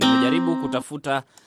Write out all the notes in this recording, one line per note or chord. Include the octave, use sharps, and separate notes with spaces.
C4 A#5 D6